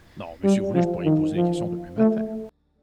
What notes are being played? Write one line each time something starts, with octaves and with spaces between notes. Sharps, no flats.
G3
F3
D#3
F3
A3